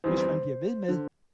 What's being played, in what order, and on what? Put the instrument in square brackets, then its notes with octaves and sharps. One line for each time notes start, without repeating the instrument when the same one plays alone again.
[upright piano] E2 E3 G3 C4 [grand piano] C5
[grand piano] C5
[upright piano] D3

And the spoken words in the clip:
hvis man bliver ved med